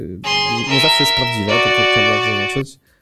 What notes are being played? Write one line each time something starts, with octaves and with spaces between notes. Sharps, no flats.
G#4 C6
A#4 E5
F#4 D5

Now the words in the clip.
e, nie zawsze jest prawdziwe, to, to chciałbym bardzo zaznaczyć,